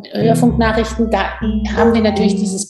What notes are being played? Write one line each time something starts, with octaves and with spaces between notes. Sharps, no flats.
C3 E3 B3
C#2
B1 E5
B1 G#3 A3
F2 A#4 D#5 G5
F#3 G#3 F#4 G4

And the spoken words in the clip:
Hörfunknachrichten. Da haben wir natürlich dieses